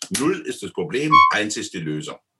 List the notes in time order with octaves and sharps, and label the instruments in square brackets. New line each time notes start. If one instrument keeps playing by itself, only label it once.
[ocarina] C6 [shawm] C#6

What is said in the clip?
Null ist das Problem, eins ist die Lösung.